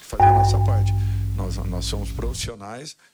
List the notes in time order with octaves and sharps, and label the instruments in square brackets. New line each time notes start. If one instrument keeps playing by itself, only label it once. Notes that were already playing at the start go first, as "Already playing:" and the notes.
[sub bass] A1 [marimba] G2